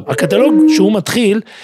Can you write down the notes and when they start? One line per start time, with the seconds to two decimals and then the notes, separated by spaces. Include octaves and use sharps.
0.07 A4
0.18 C#5
0.28 B4
0.39 D#4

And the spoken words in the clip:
הקטלוג שהוא מתחיל,